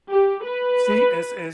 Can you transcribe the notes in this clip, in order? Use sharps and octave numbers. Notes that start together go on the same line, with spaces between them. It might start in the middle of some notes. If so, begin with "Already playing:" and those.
G4
B4